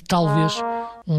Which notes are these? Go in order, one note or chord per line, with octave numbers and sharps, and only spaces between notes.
G#3
A#3